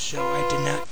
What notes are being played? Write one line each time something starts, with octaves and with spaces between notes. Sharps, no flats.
F4 B4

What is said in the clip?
show I did not